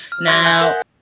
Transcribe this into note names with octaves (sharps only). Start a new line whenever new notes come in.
F6
E5 C6 F#6 G#6 A#6
E5 G#5 F#6 G6
A#4 F#5